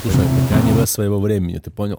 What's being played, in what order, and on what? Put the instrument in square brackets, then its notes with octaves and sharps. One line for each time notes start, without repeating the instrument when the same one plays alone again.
[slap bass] E2 C3
E2 C3